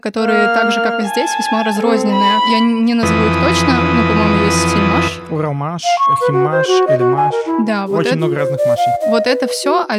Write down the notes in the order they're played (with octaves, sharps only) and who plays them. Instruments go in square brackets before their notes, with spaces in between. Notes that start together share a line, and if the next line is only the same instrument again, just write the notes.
[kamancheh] A#3 F6
G#5 A5
C4 A4
B5
[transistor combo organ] F2 E3 B4 D#6
[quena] F5
C#6
B4
F#4
C5
F#4
D#5
F#4
G#5
A#4
E4
[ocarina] G4
F4
C5
D5
F5
D#5
B4
F#4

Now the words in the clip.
которые так же, как и здесь, весьма разрозненные. Я не назову их точно, но, по-моему, есть Сельмаш. Уралмаш, Химаш, Элимаш. Да, вот Очень это, много разных машей. Вот это все, а